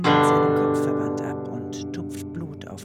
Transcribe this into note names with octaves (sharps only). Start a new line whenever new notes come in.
G2 B2 D3 D4